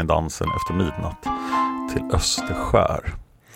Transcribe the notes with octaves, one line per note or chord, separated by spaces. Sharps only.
C6
D#4 F#5 A5
C4 E4 G#4 D6
E5 A5 C6
C4 D#4 E4 D#5 F5